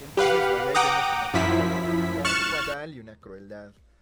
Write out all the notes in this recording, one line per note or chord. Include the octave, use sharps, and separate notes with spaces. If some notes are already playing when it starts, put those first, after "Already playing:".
G4 B4 F5 F#5
F#5 G5 A#5 D6 D#6
F#2 F3 E4 B6
C#6 F6 F#6 A6 C#7 E7